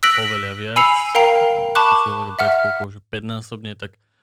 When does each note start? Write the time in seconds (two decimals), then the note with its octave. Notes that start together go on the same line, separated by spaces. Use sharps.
0.03 E6 F#6 A#6 B6 D7 F#7
0.76 G#5 B5 E6 C7 C#7 F7
1.15 A#4 F5 G5 A#5 C7
1.75 A5 B5 C#6 D6 F#6
2.39 E5 F#5 F6